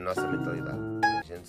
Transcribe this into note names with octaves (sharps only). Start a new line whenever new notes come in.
D2 F#4 F6
C2 D#3
A2
G#5